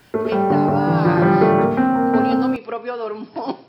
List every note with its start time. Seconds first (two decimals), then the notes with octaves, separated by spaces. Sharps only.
0.14 A3
0.25 A3
0.32 G3
0.50 D3
0.68 D3
0.87 E3
1.05 F3
1.17 F3
1.22 G3
1.41 A3
1.59 A#3
1.77 C4
1.95 A#3
2.14 C4
2.31 C4